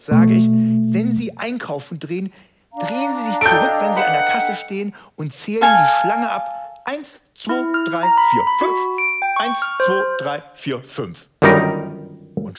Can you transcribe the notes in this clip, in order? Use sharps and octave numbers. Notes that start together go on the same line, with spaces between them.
B2 A3
D4 F5 A#5
A4 D#5 G5 G6 D7
B4 F#5
A4 F5 G#5
E4
F6
A#5
B5
B5
F#4
D7
G5
C#6
F6
C5
G1 F#2 D#3 G3 D#4 A#4